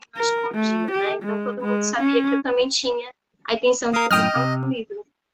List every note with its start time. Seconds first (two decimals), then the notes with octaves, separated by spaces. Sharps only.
0.17 A#4
0.55 A3
0.92 G4
1.23 G#3
1.61 G#3
1.97 C#4
3.93 A#3 A#4 F5 D#6
4.11 F#2 A2 D#5 G5 D#6 F6
4.36 C3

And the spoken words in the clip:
não escondia, né? Então todo mundo sabia que eu também tinha a intenção de publicar um livro.